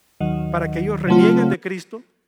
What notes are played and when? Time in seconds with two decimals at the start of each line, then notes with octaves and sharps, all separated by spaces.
0.20 D#2 D#3 F#3
1.07 C#3 F#3 A3 C4 F4